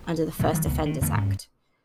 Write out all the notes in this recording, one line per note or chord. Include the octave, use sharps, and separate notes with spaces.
D1 B2 F#3 A3
D#3 F3 G3 G#3
E1 C#2 B3
D#3
E2 D3 A3 B3
G2 C#4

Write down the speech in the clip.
under the First Offenders Act.